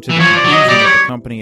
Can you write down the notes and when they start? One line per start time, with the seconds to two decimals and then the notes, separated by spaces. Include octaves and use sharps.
0.10 E3
0.20 F3 C#5
0.36 D5
0.45 F#3
0.52 D#5
0.68 G3 D5
0.85 C#5